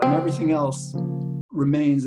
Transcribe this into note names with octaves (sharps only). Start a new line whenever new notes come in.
C#3 F3 A#3 C4
C#3 F3 A#3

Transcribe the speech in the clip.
and everything else remains